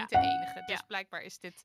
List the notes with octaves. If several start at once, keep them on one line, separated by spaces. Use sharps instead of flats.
F#5